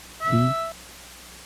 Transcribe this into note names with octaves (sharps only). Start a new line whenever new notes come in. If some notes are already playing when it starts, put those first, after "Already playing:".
E5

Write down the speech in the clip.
¿sí?